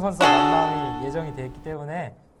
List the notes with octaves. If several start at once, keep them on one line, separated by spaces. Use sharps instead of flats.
D4 F#4 G#4 A4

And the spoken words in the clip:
선수와 만남이 예정이 되어 있기 때문에